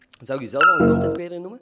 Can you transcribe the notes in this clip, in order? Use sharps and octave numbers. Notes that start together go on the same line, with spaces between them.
E6 F6
F#1